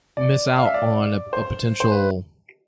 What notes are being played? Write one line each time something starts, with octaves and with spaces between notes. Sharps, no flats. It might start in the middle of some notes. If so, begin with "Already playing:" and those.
D5
F5
E5
D5
C5
C5
B4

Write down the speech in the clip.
miss out on a, a potential